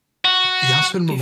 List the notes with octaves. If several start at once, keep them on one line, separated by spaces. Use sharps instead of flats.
F#4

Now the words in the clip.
Il y a un seul moment.